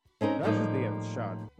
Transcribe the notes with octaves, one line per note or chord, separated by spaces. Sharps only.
C4 C#4 D#4 A#4
A2 F3 G3 A#3 D#4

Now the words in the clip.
dažas dienas šādi